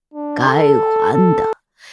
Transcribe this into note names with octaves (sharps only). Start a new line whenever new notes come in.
D4
A4
A4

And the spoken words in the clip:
该还的，